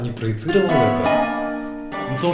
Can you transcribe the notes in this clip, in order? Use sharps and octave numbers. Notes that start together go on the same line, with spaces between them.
F4
F3 B3 B4 C#5 E5
A#3 D4 D#5 G#5
G3 D4 D5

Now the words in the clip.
не проецировал это. Ну, потому